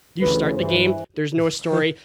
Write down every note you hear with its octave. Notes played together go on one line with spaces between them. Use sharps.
D2 C#3 E3 B4
G2 E3 C5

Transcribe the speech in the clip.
You start the game, there's no story.